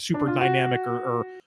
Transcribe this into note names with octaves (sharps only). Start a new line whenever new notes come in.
D4
F4
F#4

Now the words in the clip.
super dynamic or, or,